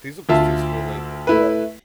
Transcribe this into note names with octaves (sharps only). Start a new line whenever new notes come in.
D2 F4 E5 A5
A3 E4 B4